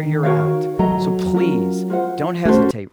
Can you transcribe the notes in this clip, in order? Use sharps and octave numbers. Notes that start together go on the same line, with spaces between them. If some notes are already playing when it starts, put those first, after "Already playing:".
Already playing: D#3
F#4 A#4 C#5 F5
F#3 A4 D#5 A#5
C#4 F4 A#4
F4 C5 F#5
A3 C#4 F#4 A4 C5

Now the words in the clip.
you're at. So please don't hesitate.